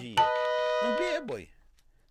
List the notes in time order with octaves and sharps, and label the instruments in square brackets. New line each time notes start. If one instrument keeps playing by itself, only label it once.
[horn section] B4 D#5 [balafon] A5